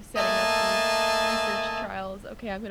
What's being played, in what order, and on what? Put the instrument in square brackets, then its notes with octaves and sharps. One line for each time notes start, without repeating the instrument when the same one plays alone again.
[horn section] A3 A#3 D#5 E5 G#5 A5